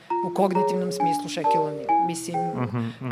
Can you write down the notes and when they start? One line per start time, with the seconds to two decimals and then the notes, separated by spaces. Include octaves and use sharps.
0.10 F4 A#5
0.55 G#4 C#5 A#5
1.00 D4 G#5
1.44 G4 A#4 D5 A5
1.89 E4 G#5
2.34 G#4 C5 G5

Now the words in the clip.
u kognitivnom smislu Shaquille O'Neal. Mislim, uh -huh, uh -huh.